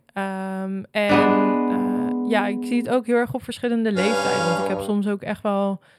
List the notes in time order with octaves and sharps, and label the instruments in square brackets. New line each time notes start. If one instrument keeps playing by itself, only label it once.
[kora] G#3 B3 D4
[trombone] G2 [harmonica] C#4 F5 [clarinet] B4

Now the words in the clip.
Um, en uh, ja, ik zie het ook heel erg op verschillende leeftijden. Want ik heb soms ook echt wel